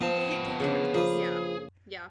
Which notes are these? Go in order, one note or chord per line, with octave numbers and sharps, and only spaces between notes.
F3 B3 C4 A5
C#3 F3 D4
F3 A#3 G#4 B4